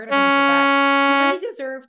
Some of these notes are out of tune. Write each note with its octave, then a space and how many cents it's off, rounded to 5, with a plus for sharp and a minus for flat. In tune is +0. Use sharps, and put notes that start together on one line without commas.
C#4 +5